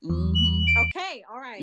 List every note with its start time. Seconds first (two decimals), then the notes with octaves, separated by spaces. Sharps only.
0.10 E2
0.35 F#7
0.67 D7